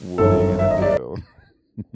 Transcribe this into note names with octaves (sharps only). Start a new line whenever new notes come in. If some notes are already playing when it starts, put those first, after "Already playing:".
G1 F#2 D#3 A4
E5
D#5
D5